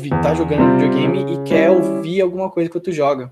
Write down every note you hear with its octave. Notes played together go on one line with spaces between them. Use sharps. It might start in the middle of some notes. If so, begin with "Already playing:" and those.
E2
C3 G3 C4 F4
C#3
G3 C#4 E4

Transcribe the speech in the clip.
tá jogando videogame e quer ouvir alguma coisa que tu joga.